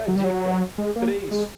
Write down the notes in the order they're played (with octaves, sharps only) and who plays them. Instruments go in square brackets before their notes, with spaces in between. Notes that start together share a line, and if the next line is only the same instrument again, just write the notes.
[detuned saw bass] F#3
G3
F#3
G#3
A#3
G#3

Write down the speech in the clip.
a dica. 3.